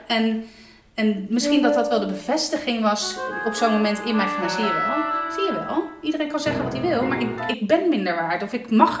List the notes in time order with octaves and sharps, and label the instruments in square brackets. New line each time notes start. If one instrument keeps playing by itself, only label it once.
[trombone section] D4
[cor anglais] F#4
C5
G#4
D4
G#3
D4
F#3
E5
D4
E4
[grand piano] C2 F#2 B2 G#3 A#3
A1
B1 A2 G#3 F#4 A#5 C7
A#2 A#3
E5 F5 A5 B5 E6 A6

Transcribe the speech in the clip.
En, en misschien dat dat wel de bevestiging was op zo'n moment in mij van ja, zie je wel. Zie je wel. Iedereen kan zeggen wat hij wil, maar ik, ik ben minder waard of ik mag